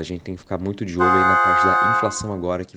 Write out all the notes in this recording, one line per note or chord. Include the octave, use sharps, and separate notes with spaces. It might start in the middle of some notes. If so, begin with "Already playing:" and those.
F4 G#4 C5 F#5